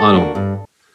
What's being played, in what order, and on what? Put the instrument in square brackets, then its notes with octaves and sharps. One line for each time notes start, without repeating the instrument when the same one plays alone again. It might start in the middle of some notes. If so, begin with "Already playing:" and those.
Already playing: [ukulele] A4
[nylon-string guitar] A#3 D4 F#4
G2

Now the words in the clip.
Ahnung.